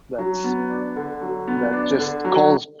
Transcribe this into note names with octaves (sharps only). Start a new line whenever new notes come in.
F#3
B3
D4
D3
F#3
B3
D4
D3
F#3